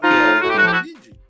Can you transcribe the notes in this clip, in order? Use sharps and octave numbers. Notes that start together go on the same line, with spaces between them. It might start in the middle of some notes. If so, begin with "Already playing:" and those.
F3 D#4 F4
A2
A2 F#4
G4
F#4
F3 G4
E4 F#4